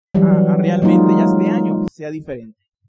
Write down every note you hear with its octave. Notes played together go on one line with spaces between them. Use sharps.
E3 F#3 G3
F#3 G#3 A#3 D#4 F4